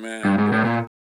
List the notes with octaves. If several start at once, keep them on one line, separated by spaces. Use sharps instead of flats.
G2
G#2
A2
A#2